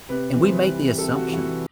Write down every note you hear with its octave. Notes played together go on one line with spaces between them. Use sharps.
C3 B4
E3
C5
G3
C3
A4
C3
F#4
E3
F#4